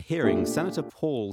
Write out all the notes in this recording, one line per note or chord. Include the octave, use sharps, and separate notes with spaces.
A#2 A3 D4 G4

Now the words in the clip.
hearing, Senator Paul